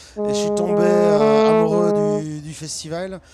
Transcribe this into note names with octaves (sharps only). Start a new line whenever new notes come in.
G#3
G#3
A3
G#3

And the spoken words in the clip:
et je suis tombé euh, amoureux du, du festival.